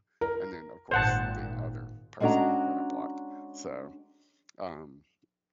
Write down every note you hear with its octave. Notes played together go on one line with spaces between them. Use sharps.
A#4
G#1 A#2 C5 F#5 A5
G#3 C#4 D4 F#4 G5 A#5